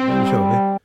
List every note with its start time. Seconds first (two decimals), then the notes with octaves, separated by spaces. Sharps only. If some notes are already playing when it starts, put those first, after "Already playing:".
Already playing: C4
0.08 G3